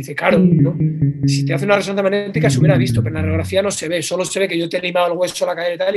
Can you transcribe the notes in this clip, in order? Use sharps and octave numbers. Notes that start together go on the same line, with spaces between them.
G#3
F#3
F3
D#3
C#3
D#3
C#3
C#3
D#3
C#3
B2
D#3
C#3
B2
A#2
G#2
F#2